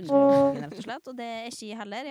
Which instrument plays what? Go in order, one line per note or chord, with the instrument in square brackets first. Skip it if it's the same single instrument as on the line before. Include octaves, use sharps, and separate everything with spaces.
[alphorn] C#4